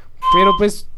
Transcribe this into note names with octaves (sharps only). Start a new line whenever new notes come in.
C6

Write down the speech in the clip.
Pero pues...